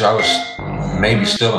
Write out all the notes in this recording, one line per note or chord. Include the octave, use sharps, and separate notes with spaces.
F5 B6 C7
G1
G#3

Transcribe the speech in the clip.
I was maybe still